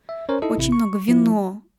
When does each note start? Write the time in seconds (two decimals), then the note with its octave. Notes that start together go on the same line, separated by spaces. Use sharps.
0.09 E5
0.29 C#4 A#4 C5 C#5
0.42 D#4 E4 A4 D#5
0.57 A1 C3 E4
0.72 C#6
1.08 F3 E4